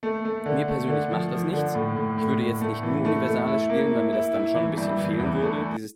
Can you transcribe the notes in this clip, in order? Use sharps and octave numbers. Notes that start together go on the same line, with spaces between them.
A3
A3
D3
A3
D3
F3
F3
D3
A2
A2
A2
A2
A3
E3
A3
A3
E4
A#3
E4
E4
E4
E3
G2
E3
E2
A3